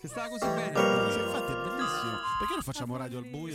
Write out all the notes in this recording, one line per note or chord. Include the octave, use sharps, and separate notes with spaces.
D#5
E3 G3 A3 G4
F2 G3 A#3 B4 C#5 D6 F6 F7
F4
D#6 G#6
C6